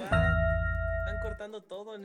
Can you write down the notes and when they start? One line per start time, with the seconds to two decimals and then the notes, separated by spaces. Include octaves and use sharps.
0.11 G#1 E2 E5 F6 A#6